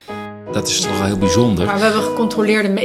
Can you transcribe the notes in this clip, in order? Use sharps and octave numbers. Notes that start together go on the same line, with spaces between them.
G#2 G#3 D#4 G#4
D#3 F#3 D#4 B4
D#3 F#3 B3 D#4 G#4
F#2 D#3 F#3 D#4 B4
G#2 D#3 G#3 D#4 G#4
D#3 B3 D#4 B4
D#3 B3 D#4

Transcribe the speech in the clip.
Dat is ja. toch wel heel bijzonder. Maar we hebben gecontroleerde...